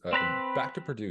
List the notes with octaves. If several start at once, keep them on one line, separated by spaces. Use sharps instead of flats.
C4 B4 A#5 B5